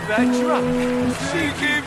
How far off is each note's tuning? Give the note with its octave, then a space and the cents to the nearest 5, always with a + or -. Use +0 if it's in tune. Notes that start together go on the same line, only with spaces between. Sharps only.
B3 +5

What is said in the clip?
that drunk. Cheeky